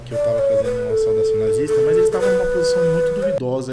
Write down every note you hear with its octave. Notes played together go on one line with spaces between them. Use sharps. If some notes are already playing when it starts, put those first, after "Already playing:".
D5
C#5
B4
A4
A4
A4
B4
C#5